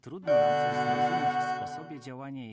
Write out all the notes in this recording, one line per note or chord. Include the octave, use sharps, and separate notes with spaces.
B2 D3 F#4 D5 F#5 C#6 G6